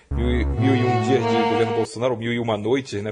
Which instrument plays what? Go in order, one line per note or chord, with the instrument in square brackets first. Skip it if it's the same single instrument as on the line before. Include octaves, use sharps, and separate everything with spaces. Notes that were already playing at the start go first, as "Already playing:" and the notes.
[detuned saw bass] C#2
[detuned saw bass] A2 [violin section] F#4
[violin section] A#3 F#5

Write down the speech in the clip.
mil, e, mil e um dias de governo Bolsonaro, mil e uma noites, né?